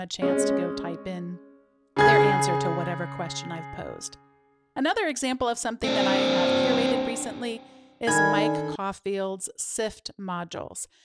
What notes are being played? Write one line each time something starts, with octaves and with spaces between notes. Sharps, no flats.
G#3 C#4
C#3 G#4 G#6
C4 D4
D#3 D4 A4 G#5 B5 G#6